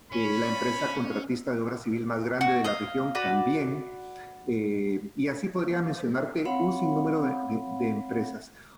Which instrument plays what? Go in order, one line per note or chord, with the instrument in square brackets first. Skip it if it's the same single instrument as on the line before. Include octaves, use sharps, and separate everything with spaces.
[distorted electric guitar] C#4 [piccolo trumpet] B5
[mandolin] F#4
D#5 F5
F#4 B4 D5
[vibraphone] C4 C#5 F5 F#5 B5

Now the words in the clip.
la empresa contratista de obra civil más grande de la región también. Eh, y así podría mencionarte un sinnúmero de, empresas.